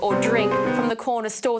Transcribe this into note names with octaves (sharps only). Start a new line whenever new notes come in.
C3 G3 B3 C5
B4
G#4
C5
D#3 B3